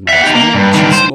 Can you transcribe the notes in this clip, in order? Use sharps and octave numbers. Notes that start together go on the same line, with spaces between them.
E5 F#5
D#4 G4
A#3
G2
G2 D#3
C5